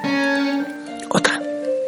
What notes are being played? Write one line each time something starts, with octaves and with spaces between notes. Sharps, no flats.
C#4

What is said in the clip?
Otra,